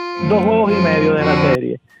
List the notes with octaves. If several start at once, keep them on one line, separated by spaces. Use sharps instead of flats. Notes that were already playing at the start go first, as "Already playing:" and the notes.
Already playing: F4
F#2 F3 A3
F#2 F3 G#3 F4
F2 D3 F3 F#4